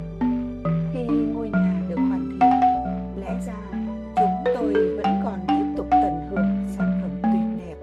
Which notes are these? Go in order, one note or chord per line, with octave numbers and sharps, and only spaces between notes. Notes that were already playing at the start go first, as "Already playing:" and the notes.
Already playing: E3
B3
E3
D4
F#3
C4
C4 F#5
G5
F#5
F#3
F#3
A3
F#3 F#5
B4
D4
A4
G3 G5
D4 G5
D4 F#5
G3
F#3
A3